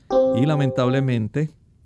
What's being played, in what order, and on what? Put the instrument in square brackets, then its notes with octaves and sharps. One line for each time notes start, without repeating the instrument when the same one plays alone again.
[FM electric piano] C4 G4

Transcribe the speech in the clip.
y lamentablemente